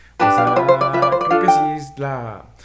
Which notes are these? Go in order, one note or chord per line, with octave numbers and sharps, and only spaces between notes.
D4 G4 B4 A5
F5
D5
F4 B4 C5
C5
D5
F4 B4 E5
D5
C5
D5
D4 F4 A4 F5
G5